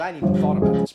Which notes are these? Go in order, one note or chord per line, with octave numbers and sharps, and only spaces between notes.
G1 G2 F3
C#3 F3 G#3 G#4